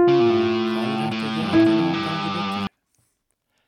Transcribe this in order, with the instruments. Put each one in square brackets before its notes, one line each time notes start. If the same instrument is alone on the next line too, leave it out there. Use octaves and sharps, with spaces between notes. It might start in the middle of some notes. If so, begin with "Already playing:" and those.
Already playing: [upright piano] F4
[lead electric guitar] C#3
A#2
A2
A2
G2
[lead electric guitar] A2 [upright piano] E4
[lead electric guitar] A2
F2
G2